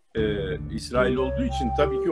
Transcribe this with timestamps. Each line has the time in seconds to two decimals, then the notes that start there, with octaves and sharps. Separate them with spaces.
0.17 A1 D#2 D3
0.95 C2 C#3 G3 G4
1.17 C2 C#5
1.50 G5
1.79 G4